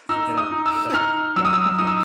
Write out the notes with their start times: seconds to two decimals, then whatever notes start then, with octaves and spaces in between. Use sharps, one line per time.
0.09 D#4 E6
0.37 D#6
0.51 D#4
0.66 E6
0.93 D#4 F6
1.36 F#3 E6
1.45 D#6
1.53 E6
1.78 D#4 D#6
1.87 E6